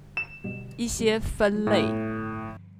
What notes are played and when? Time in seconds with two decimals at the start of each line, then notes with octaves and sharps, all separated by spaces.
0.17 E7
1.67 A2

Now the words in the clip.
一些分类，